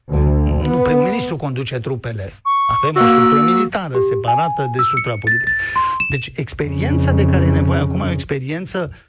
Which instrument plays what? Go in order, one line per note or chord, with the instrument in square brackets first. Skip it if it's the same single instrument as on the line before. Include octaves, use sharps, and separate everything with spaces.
[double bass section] D2
B3
[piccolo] C#6
[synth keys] A#3 F#4 [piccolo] E6
[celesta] G4
G#5
E6
C#7
A6
A6
C6
E7
[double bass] F2 C#3